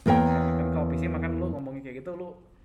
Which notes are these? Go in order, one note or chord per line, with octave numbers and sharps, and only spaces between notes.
E2 A#3 A#4 C#5 G5